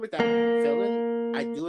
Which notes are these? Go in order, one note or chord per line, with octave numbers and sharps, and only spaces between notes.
A#3